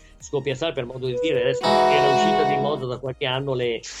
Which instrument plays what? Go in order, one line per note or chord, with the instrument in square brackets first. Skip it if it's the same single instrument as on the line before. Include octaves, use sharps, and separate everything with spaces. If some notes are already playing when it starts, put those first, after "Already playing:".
[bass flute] B4
[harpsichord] E3 D#4 [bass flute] G#3 [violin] F#4
[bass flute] G#3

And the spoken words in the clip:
scopiazzare per modo di dire adesso era uscita di moda da qualche anno le,